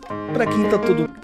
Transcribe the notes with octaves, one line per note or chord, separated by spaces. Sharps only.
G#2
D#3
G#2
G#3
A#3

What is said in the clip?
Para quem tá todo